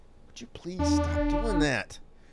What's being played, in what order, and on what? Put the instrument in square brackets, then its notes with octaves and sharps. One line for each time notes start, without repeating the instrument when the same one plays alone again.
[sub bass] E2 [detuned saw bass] D4
[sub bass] E1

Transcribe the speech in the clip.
Would you please stop doing that?